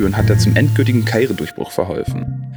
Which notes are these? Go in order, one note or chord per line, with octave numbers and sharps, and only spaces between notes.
A2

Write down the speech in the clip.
hat er zum endgültigen Karrieredurchbruch verholfen.